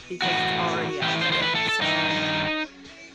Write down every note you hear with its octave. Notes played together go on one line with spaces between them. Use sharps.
A2 E3 F#4
A2 E3 G4
C5
C5
B4
A4
A4
G2 D#3 D#4